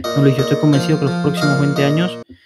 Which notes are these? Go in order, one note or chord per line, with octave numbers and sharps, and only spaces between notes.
A#2 D#5
A#2 D#5
F3 C5
F3
D#5
A#2 F5
A#2 D#5